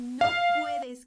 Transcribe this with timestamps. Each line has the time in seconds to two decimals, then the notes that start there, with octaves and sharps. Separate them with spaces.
0.21 F5